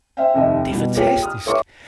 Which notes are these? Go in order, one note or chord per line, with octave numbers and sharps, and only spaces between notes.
C5 E5 F5 G5
F1 D#2 D#5 E5
B2 G3
A#3 F4 G4 G#4 C#5 G5
D#6 F6
G4 A4 C#5 E5 C#6 D6